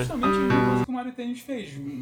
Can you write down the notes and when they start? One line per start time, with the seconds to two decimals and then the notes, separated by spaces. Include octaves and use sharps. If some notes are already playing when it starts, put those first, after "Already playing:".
0.23 G3 D#6
0.50 B2